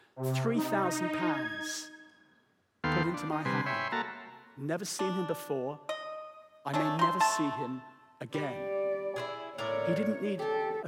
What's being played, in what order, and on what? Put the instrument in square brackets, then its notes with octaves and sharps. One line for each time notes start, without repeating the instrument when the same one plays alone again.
[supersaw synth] C3
D#4
G#6
[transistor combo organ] D#2 B3 A4 F5 G5 C6
D4
D#4
C3 G3 B4 G#5 C6
C#5 E5 G5 G#5 B5 C6
A#3 F#4 A4 A5 A#5
[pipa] D4
D#5
A3 C#4 D4
D#4 C6
A3 A5
[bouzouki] G3 [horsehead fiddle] D5
[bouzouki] E4 F4 G#4
[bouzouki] A2 A#4 D5 [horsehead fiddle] C#5
[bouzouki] G4 [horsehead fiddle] A4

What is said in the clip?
3,000 pounds put into my hand. Never seen him before. I may never see him again. He didn't need a